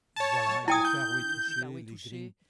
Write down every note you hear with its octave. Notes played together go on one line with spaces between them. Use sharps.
C#5 A5
E4 G5 G#5 D#6
G6